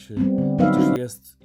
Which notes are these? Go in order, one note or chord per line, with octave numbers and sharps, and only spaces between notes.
G3 B3 C4
D3
F#3 B3 D#4 B4 E5 F5
C4 C#4 D#4 E4 F#4